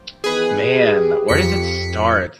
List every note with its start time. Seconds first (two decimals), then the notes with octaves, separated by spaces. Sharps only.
0.24 D#3 E3 B3 G#4 B4
0.57 G4
1.28 F2 B6 C#7